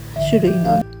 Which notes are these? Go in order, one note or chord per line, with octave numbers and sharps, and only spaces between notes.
D3 E5
F3
A3 F5